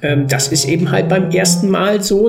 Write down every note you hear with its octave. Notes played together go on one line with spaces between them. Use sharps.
C3
C#3
C#3
E3
E3
F3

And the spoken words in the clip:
Ähm, das ist eben halt beim ersten Mal so.